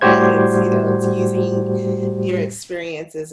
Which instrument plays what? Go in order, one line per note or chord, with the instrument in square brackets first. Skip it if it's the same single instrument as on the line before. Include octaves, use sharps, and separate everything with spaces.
[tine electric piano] A2 G3 F#4 G4 C5 G#6